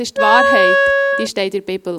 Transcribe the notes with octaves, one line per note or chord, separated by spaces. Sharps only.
C#5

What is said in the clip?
ist die Wahrheit, die steht in der Bibel.